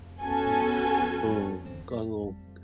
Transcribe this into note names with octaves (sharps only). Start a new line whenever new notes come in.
B3 C#4 F#4 A4 G#5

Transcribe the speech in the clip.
うん。うん。あの、